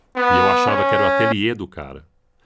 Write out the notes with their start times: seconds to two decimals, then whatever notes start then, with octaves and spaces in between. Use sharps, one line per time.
0.16 B3
0.67 C#4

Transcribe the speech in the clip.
E eu achava que era o ateliê do cara.